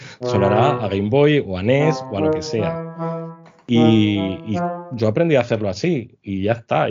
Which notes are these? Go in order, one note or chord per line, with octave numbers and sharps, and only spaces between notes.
B2
C3
D#3
E3
E3
D#3
E3
F3